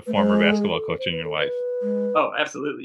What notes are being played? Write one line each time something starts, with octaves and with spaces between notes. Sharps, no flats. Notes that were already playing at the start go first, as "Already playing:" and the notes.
A3 B4
G#3 C5
G#4
A4
G#4
A4
C5
B4
A4
B4
G#3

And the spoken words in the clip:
former basketball coach in your life. Oh, absolutely!